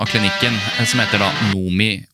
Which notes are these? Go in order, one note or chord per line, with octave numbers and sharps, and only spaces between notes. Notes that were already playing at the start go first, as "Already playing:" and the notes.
G3 G4
F2 D#5
B3
G3
D3 E3
C#3 F3